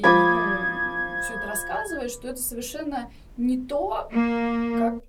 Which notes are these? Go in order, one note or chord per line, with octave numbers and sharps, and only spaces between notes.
F3 B5 D6 D#6 G#6
A#3